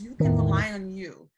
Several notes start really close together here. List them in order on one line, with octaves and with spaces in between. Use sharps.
D#3 A2 E2